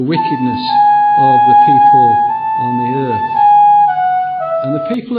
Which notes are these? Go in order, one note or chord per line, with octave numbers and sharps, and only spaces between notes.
A5
G#5
G#5
A5
G#5
F#5
E5